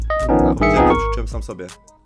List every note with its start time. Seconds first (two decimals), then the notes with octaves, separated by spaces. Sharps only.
0.10 D#5
0.29 D#3 F3 B3 C#4 D#4
0.60 G2 D#3 G#4 E5 C#7
0.77 F3 B3 C4 D#4 G#4
0.90 A#4 C#6